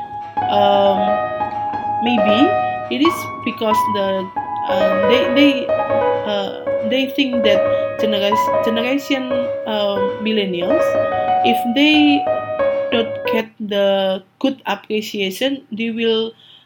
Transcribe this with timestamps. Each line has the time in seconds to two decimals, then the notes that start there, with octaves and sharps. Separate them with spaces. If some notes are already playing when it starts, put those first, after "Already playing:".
Already playing: G#5
0.37 G#5
0.42 F#5
0.74 G#5
0.86 F#5
0.97 D#5
1.08 D#5
1.40 G#5
1.74 G#5
2.06 F#5
2.18 D#5
2.28 D#5
2.40 F#5
3.05 C#6
3.71 B5
4.36 G#5
4.69 C#5
4.80 D#5
4.92 C#5
5.03 B4
5.13 C#5
5.24 C#5
5.35 C#5
5.69 D#5
5.79 G#5
5.90 C#5
6.01 B4
6.67 C#5
7.33 C#5
7.44 C#5
7.55 D#5
7.66 C#5
7.99 C#5
8.32 B5
8.47 C#5
8.53 D#5
9.31 C#5
9.96 B4
10.62 C#5
10.70 D#5
10.79 C#5
10.95 D#5
11.12 F#5
11.28 F#5
11.94 F#5
12.27 D#5
12.59 C#5
12.92 C#5
13.25 B4